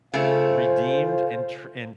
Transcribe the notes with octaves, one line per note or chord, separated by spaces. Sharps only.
C#3 A3 F4 C5